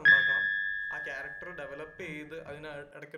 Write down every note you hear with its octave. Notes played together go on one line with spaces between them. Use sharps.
G#6 A6